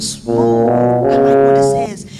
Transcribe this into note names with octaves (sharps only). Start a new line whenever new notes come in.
A#2
B2
C#3